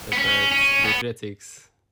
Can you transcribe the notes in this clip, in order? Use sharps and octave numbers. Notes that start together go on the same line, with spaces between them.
B3
C#4
C#4
B3